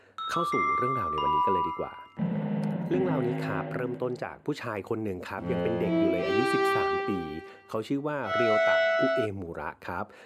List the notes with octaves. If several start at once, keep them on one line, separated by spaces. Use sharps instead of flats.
E6
D6
C7
B5
D#3 F3 G#3
D#3 C4
F2
E4
G4
E5 F#5